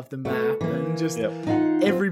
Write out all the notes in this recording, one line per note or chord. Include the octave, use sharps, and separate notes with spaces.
A3 B3 F#4
E3 A#3
D#4 F4 F#5
C4 F4